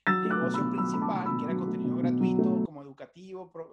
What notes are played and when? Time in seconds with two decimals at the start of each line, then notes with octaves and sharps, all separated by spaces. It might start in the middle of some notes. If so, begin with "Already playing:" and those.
0.07 F#3 E6 A6
0.25 A3
0.30 D6 F#6
0.42 B2
0.54 B5 E6
0.61 B2
0.78 F#3 B5 E6
0.94 A3 B5
1.01 A5 D6
1.14 B2
1.26 B5 E6
1.31 B2
1.49 F#3
1.68 A3
1.84 B2
2.03 B2
2.20 F#3
2.39 A3